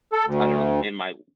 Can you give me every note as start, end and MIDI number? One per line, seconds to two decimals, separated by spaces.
0.13 0.25 69
0.26 0.80 38